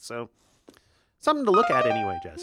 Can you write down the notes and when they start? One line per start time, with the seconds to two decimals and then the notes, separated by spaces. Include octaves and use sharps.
1.54 D#6
1.63 F5
1.72 D6
1.81 D#5
1.90 G5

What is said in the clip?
So something to look at anyway, Jesse.